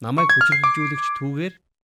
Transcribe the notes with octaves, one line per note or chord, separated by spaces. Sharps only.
C#6
G#6
F6
C7
D6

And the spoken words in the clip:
намайг хүчрхэгжүүлэгч түүгээр